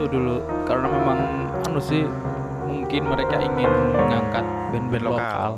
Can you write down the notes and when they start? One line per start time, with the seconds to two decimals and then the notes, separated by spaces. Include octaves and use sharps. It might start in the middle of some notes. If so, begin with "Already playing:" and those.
Already playing: D#2 A#3
0.14 D#2
0.26 E4
0.49 F3 D#4
0.84 D#2 F#4
0.92 F4
0.99 E4
1.07 F4
1.19 C#2
1.54 F#3
1.89 C3
2.24 C#2
2.59 D#2 F#4
2.83 G4
2.94 D#2
3.06 A#4
3.22 C5
3.29 D3 B4
3.57 B4
3.64 D#2 C5
3.94 D5
3.99 G#2 C#5
4.34 F3
4.69 G#2
5.04 F3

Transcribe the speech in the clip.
dulu karena memang anu sih mungkin mereka ingin ngangkat band-band Band lokal. lokal,